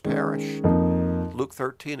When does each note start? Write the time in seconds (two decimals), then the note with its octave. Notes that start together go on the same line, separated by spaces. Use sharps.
0.04 D#3 G#3 C#4
0.64 F2 F3 A#3 D#4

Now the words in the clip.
perish. Luke 13